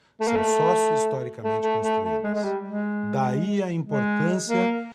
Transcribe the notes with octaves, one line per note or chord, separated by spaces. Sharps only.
A3
A#3
A3
A3
A3
A3
A3
G#3
G#3
G3
G#3
G#3
A#3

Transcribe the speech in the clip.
são socio-historicamente construídas. Daí a importância